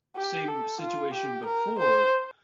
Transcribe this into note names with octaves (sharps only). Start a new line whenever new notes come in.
G4
A4
F4
G4
A#4
C5